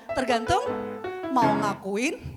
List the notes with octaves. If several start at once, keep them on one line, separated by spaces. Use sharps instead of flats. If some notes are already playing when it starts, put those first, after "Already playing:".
E5
A4
B4
G#2 G#3 B3 A4
F#4
E4
F#2 C#3 E3 G#3 B3 C#4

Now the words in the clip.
tergantung mau ngakuin